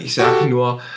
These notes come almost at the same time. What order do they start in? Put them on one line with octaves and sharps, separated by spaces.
F#4 G4 A4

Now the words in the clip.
Ich sage nur